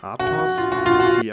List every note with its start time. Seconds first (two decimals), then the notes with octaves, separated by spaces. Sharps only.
0.20 F#4
0.58 F4
0.72 F#4
0.86 F4
1.00 F#4